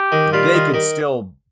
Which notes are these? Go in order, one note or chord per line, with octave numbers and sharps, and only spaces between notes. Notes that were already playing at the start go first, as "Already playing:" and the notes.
Already playing: G4
D#3
G3 F4
D#3
D#3